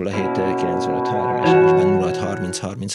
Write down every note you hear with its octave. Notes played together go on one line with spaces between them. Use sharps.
B2 A#3 C#4 E4
E3 F4 F#4 C#5 A5 C#6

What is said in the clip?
07 95 3, SMS-ben 06 30 30